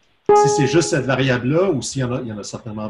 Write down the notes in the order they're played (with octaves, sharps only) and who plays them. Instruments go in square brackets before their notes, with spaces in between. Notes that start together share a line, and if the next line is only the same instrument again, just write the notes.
[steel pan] G#4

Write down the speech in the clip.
si c'est juste cette variable-là ou s'il y en a, il y en a certainement